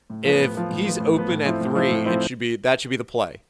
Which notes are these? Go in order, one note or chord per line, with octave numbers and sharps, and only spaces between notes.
A2
F3 B3
A2
F3 B3
A2
F3 B3
A2
F3 B3
A2
F3 C4 E4
A2
F3 C4 E4
A2
F3 C4 E4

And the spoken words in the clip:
if he's open at three, it should be that should be the play.